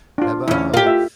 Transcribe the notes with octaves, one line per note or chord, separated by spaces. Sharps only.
D4 F4
E2 C#4 E4
F4 G4 A#4
E5